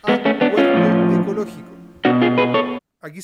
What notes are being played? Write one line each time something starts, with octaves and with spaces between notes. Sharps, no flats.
G#3 B3
A3 C#4
B3 D4
C#4 F4
A2 F3
B2 D4 F#4
F4 G#4
G#4 B4
A4 C#5